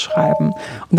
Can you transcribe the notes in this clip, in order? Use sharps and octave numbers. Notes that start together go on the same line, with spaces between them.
D5 D#5 A5